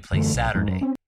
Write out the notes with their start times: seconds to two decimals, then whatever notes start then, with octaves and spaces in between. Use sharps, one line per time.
0.12 F#2 D3 E3 A3
0.35 B1
0.55 F2 G#2
0.68 F#2
0.81 C4 C#4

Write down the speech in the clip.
play Saturday